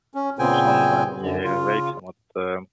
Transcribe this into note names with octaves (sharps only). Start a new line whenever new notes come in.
C#4
A#2 C#3 B3 C4 G5 G#5
F#2 D3
C#3 F4